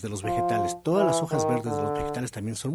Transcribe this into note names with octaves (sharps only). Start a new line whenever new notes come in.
F3
E3
D#3
D3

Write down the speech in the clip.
de los vegetales. Todas las hojas verdes de los vegetales también son